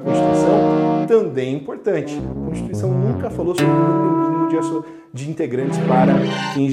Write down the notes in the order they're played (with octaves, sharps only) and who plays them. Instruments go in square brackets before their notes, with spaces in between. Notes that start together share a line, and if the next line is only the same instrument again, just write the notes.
[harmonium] D#3 F#3 A#3
[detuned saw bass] D3
C2
C#2
A#1
G#2
C3
F#2
B1
[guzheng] D3 [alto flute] E4
[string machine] C#3 E3 G3
G5 A5 A#5 C6 F#6 G6